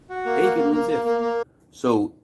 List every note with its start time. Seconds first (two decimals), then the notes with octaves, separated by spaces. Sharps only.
0.09 F#4
0.26 A#3
0.41 A#3
0.57 A#3
0.73 A#3
0.89 A#3
1.05 A#3
1.20 A#3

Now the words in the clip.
Akev means if. So